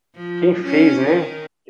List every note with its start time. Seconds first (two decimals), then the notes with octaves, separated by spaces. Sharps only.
0.16 F3
0.62 C#4
1.06 D#3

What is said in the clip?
quem fez, né,